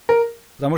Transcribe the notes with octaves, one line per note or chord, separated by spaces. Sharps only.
A#4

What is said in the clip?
Потому